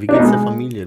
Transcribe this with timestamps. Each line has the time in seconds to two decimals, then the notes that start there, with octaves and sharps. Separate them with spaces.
0.09 D4
0.14 D#4
0.19 B2
0.25 G#3